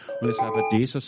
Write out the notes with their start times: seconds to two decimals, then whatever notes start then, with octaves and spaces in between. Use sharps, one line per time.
0.09 C#5
0.24 A4
0.39 F#4 G5
0.54 A4 G#5